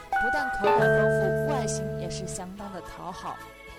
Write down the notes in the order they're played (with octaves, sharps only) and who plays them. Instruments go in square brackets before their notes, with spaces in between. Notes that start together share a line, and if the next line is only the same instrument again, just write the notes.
[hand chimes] G5 F#6
[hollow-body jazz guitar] G#4 D5 A5
[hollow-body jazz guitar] D2 [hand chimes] A4 E5 G6